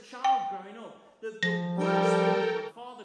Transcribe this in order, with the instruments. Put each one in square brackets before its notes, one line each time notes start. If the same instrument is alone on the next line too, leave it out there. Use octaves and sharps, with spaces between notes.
[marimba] G5
[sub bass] F3 [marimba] A#6
[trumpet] G3 [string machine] A4 A#4 G5